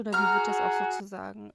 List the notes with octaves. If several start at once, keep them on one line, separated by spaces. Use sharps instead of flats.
F#4 G#4 A#5 F6